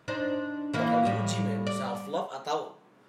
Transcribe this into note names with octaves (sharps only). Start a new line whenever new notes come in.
D4 D#4 C5
E3 A#3 E4
A2 G3
D5